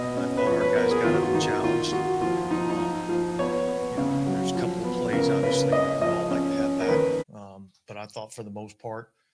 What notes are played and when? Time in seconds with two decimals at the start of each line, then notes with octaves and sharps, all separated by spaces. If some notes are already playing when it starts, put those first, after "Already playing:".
Already playing: B2 D#5
0.17 C#4
0.37 B4
0.47 F3 C#5
0.61 B4
0.76 B3 A#4
0.91 G#4
1.05 D#3 F4
1.14 F#4
1.23 F4
1.34 D#3 D#4
1.63 D#3 F4
1.92 D#3 F#4
2.21 F3 F4
2.51 F3 D#4
2.70 D#4
2.80 F3
3.09 F3
3.39 B3 C#5
3.67 B3
3.97 C#3
4.27 F#3
4.55 F3
4.84 B3
5.13 C#3 A#4
5.43 C#3 B4
5.72 C#4 D#5
6.01 F3 D#5
6.31 C#4
6.59 C#4
6.81 A#4
6.88 D#3 B4